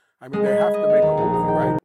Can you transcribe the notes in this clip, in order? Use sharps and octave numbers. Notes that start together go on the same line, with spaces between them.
G#3
B5
G#6
D#5
B3
D#2
A#1
D#4
G5
C3